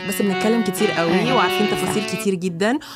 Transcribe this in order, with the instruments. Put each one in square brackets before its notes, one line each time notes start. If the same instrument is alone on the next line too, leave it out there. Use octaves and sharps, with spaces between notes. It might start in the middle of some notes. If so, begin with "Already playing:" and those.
Already playing: [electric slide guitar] F#3
[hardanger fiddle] F#4
[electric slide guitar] E3 [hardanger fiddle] G4
[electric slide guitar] E3
F#3
[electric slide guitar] F#3 [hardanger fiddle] F#4
[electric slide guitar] G3
G3
E3
D3
A3